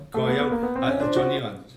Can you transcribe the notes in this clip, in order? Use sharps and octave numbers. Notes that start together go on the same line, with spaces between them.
A3
B3
B3
A#3
B3
C4
C#4
F3 D4
F#4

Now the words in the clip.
Go iawn, a John Iwan